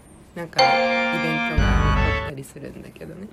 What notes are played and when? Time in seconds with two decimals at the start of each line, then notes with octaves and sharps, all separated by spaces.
0.59 A#3 F4 C5 G5 D6
1.58 G#1 D2 G2 B2 C#4 F#6
1.95 A4 C#5 E5